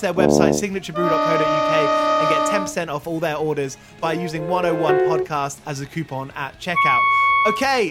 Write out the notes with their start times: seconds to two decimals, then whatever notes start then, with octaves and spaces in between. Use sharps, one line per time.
0.18 D2
0.96 D4 D#5
4.02 F4 A#4
4.36 F4 A4 C5
4.89 F#4
6.76 C#6